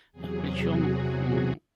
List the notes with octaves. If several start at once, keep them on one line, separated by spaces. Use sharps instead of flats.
E2 C3 F#3 G#4
F#4
G#4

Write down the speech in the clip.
Причем